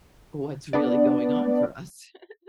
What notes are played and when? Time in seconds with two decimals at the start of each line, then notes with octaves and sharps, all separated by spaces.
0.73 B3 D4 D5